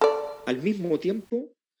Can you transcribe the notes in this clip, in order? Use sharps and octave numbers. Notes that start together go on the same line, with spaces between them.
A4 D5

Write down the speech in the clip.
al mismo tiempo